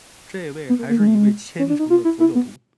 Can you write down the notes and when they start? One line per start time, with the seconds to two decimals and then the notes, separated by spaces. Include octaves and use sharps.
0.69 B3
0.79 A#3
0.89 A#3
0.99 G#3
1.07 A3
1.15 G#3
1.59 C#4
1.70 D4
1.79 D#4
1.90 F4
2.05 E4
2.20 E4
2.35 B3